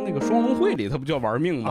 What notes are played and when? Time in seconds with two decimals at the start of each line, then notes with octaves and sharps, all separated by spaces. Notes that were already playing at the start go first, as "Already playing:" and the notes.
Already playing: G#3 C4
0.21 A#3 D#4